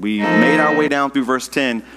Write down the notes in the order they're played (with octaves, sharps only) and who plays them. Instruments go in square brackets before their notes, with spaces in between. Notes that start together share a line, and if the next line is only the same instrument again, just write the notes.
[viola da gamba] F3 A#3 A4 [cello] D#4